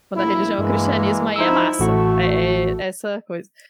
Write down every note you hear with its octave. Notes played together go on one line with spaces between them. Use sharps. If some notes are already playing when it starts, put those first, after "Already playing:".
A#1 E4
G2 E3 G#3 A#3
F3 D#4 E4 C5 B5 E6
A1 A3 F#4 C#6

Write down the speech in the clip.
Quando a religião é o cristianismo, aí é massa. É, é essa coisa.